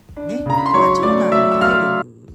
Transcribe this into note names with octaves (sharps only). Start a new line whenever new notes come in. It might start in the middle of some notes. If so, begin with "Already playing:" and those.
D4
C#3 A#5
B5
C6
F#3 C#5 C#6
A3 D5 D6
F#3 E5 E6
E6
F#3 F5 F6